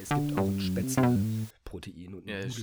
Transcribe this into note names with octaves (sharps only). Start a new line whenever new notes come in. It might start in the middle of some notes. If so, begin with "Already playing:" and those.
D3
G2
F#2
C3
C3
B2
G2
A2